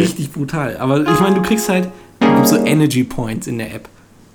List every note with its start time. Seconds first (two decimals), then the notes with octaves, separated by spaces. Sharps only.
1.06 F4 G#4
2.21 G3 A#3 C#4 D#4 G#4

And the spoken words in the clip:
richtig brutal. Aber ich meine, du kriegst halt, es gibt so Energy Points in der App.